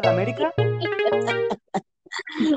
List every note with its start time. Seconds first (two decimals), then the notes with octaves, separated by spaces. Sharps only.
0.03 A#2 C#5 E5
0.58 A#2 G#4
0.85 G#4
0.92 G4
0.99 G#4
1.12 A#2 G#4
1.29 G4 A#4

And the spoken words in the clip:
la América.